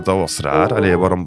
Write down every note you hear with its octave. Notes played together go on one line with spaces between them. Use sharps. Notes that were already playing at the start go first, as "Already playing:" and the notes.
Already playing: F#4
D#3 G4
D3
G#4